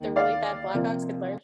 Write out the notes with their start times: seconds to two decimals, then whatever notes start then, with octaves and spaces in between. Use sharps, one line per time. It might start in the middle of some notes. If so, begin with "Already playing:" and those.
Already playing: D#2 D#3 A#3
0.16 D5 F5
0.74 C3 F3 A#3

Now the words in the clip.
the really bad Blackhawks could learn